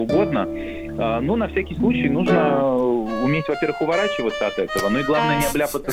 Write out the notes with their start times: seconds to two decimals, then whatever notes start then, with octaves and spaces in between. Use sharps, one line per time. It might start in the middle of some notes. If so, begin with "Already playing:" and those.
0.09 D2 E4 D5
1.77 E3 B3
2.26 F3 D#4 F#4 A4 C#5
3.07 C#5
3.52 F5
3.92 D5
4.30 D5
4.69 D#5
5.14 A#3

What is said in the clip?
угодно. А, Но на всякий случай нужно э, уметь, во-первых, уворачиваться от этого, ну и главное не обляпаться